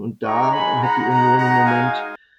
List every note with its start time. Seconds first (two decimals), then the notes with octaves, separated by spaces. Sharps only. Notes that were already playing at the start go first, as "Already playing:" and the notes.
0.23 G#3 D#4 F#4 A#5 C#6
0.52 G#5 B5
0.80 F#5 A#5
1.09 F#5 A#5
1.36 F#5 A#5
1.65 F5 G#5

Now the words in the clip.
Und da hat die Union im Moment